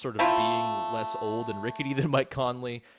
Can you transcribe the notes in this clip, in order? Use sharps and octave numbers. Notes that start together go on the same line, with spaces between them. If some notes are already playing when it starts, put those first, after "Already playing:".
A3 C4 E4 F4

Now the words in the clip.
sort of being less old and rickety than Mike Conley.